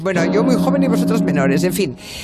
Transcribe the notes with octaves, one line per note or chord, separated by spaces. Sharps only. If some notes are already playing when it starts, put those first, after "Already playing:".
F3 F#3 A#3 C#4 D#4